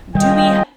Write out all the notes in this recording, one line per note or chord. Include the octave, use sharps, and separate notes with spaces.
D#3 G3 F4 G#4 D#5 G5